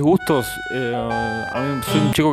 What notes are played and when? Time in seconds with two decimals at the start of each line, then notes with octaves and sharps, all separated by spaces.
0.20 F#5
0.93 C5 F#5
1.10 G5 G#5
1.55 A4 D5 A5 B5
1.87 B2 G3 G#3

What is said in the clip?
gustos, eh, a mí soy un chico